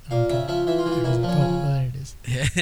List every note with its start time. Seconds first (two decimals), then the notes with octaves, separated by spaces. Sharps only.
0.11 A#2 F5
0.30 C#3 E5
0.48 F3 E5
0.67 E3 E5
0.79 F4
0.86 E3
0.92 F4
1.04 A#2 E4
1.23 F3
1.29 C#4
1.41 C#3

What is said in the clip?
Oh, okay. It was like, oh, oh, there it is.